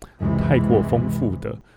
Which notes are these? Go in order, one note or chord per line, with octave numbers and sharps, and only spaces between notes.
C#2 F#2 C3 E3 G#3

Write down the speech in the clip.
太过丰富的